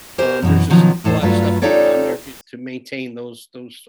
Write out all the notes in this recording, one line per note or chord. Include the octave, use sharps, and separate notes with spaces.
G4 A#4 C5 G#5
F#2 B2 E3
B2 D#3 F3 F#3 C#4
E2 A2 A4 B4 C5
G2 F#3 A3 F4 B4
D#4 F4 G4 A4 C#5 D5